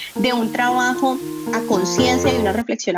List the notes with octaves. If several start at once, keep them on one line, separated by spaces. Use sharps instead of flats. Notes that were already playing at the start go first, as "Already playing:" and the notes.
A#3
D#3
F4
F4
D#3
A#3
F3
F2
F2